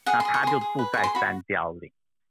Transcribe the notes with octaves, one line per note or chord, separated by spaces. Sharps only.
G#4 F#5
C6
G#4
C#6
G#4 C6
G#4
B4
G#4 C#6
C6
F#4 B5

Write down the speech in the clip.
那他就住在三雕岭，